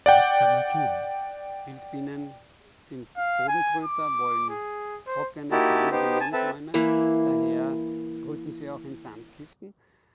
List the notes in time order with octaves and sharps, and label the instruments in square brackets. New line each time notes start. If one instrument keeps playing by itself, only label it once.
[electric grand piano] D5 F#5 G5
[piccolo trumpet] F5
G#5
D6
G#4
C5
[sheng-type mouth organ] A#3 D#4 E4 F#4 G4 A5
B3 D#4 G4 C5
G#5 A5
C4 A4 B4 E5 A5
[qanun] E3 A#3 E4